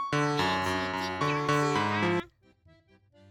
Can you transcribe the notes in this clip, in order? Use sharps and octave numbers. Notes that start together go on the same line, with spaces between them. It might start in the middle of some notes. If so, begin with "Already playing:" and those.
Already playing: C#6
D3
F#2
F#2
F#2
D3 C#6
D3 C#6
G#2 B5
F3